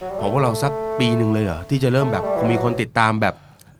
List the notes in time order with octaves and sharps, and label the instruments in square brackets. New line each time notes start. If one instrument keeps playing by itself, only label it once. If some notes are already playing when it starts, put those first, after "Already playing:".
[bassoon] F#3
G3
A3
A3
A3
G3
E3
F#3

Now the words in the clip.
ผมว่าเราสักปีหนึ่งเลยเหรอที่จะเริ่มแบบมีคนติดตามแบบอะ